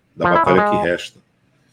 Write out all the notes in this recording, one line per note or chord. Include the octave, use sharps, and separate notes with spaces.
F3
E4
C#3
G#3